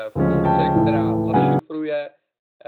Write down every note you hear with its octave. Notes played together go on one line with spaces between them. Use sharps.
D2 C#3 F3 G#3 C#4
G5 A5
A2 E3 A3
C#3 F#3 B3 D4 F#5 G#5